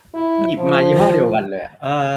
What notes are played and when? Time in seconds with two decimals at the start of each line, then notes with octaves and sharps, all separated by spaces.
0.14 E4
0.58 F3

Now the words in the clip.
หยิบมายี่ห้อเดียวกันเลยอะเอ่